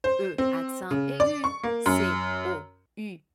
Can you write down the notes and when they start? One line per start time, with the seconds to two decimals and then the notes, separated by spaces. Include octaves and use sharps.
0.04 C5
0.38 C4
0.91 C#3
1.20 D5
1.44 C#6
1.63 A#3
1.86 F#2